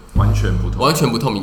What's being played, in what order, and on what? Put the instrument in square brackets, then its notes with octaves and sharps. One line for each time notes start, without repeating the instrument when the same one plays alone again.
[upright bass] G#1 D#4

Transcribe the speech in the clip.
完全不透，完全不透明。